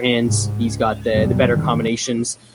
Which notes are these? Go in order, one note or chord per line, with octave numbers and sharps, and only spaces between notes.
C2 G#2
C#2
G1 E2 B2 F#3 G3
E2 G#2 B2 D3 D#3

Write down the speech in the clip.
hands, he's got the, the better combinations.